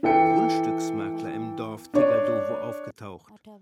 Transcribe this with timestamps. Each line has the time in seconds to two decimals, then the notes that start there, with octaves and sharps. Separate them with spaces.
0.03 E3 A4 G5 C#7
1.94 D4 C#5 D5